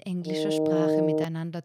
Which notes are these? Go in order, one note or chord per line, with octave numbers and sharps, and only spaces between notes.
D#3